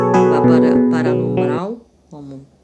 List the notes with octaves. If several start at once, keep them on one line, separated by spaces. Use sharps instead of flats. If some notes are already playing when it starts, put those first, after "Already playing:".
Already playing: B2 F#3 G#4 A4 B4 C#5
F#3 G#4 B4
B2
B2
F#3
F#3